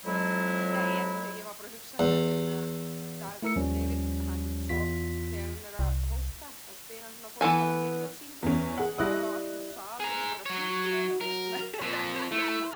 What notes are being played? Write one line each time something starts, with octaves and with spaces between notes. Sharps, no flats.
F2 F#3 G#3 E4
E2
A3 E4 A#4 E6 C#7
D#2 F3 G3 C#4
E2 F4 B6
C2
E3 B3 A4 G#5
E2 C#4
G#4 F#5
G3 E4 D#5 D#6 F#6 A#6
G#4 A#5
F#3 C#5
F#4
F#3 A#4
F2 A#2 F3
A3 E4